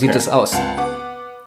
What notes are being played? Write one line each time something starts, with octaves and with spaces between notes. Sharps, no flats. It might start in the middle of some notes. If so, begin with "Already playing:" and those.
A#4 G#5
C#2 C4 F5 F#5 A5
B3 F#5 D6